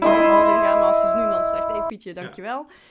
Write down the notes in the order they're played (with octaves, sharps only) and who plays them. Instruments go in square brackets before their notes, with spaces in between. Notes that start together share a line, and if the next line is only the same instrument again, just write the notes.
[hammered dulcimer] E4 D#5 C6